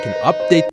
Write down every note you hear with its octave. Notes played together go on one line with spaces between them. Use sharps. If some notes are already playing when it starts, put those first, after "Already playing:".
Already playing: D#4 B4 C5
B4
C5